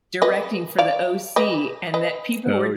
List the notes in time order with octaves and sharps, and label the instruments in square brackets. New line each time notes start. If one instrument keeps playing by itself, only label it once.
[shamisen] B4 D#5
D5 F5
B4 D#5
B4 D#5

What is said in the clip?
directing for the OC and that people oh, were